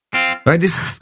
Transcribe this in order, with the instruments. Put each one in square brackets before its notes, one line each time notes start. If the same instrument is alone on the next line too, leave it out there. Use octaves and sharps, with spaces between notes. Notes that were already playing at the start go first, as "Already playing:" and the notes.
[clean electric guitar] C4 F4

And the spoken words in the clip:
weil das,